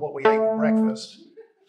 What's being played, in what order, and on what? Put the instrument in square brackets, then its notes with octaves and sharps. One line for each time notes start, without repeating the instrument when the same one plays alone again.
[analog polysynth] A3